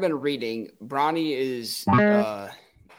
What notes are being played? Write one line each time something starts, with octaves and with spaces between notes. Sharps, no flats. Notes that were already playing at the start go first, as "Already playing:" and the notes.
G2
B2
G#3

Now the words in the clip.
been reading, Bronny is uh